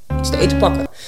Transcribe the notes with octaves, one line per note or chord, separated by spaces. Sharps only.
D2 C4
D4
D2 C#4